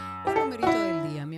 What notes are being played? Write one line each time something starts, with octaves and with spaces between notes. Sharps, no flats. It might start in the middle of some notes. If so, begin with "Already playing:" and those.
Already playing: F#2
G4
A4
F#4
E4